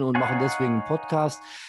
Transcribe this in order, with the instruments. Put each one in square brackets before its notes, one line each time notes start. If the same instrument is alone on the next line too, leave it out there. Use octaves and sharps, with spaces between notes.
[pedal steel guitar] D#4 C#5 F5 F#5 G#5